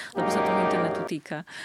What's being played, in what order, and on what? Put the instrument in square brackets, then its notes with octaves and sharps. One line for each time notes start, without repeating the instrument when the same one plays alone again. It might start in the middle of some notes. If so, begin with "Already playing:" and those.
[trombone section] A#1 F#2 G#3 A#3 D#4 G4